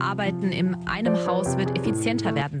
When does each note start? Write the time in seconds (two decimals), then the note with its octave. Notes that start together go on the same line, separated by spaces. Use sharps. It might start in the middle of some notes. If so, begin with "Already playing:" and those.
Already playing: C3 F3
0.26 F3
0.66 F3
1.05 F3 C5 D5
1.25 B4 C#5
1.46 C3 G4
1.66 G#4
1.85 A2
2.25 A3